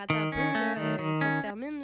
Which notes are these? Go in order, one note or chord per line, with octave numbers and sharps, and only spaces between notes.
D#3
C#4
A3
D#3
D#3
C#4